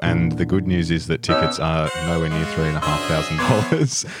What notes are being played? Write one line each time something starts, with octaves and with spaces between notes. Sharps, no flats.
A#2 D3 E3
B2 B3 C#4 D#4 E6
F#4 C5 F#5
G#3 F4
F#2 F3 D4 G#4 D#5 E5 C6 E6
F3 B3 E4 C#5 C6 D6 G#6